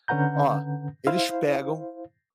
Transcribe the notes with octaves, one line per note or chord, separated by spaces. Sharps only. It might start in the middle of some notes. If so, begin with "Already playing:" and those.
D3 C#4 B4 F#5 A#5 G6
E4 C5 F5